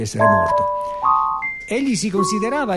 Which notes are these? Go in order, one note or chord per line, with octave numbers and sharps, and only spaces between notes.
D5 E5 A5 A#5 C6 G#6
D5 B5
G5 A5 C6 C#6 D#6
C7
F#4 C#6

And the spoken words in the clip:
essere morto. Egli si considerava